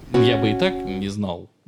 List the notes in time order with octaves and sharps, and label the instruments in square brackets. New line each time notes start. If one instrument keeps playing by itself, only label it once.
[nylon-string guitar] C#4 F#4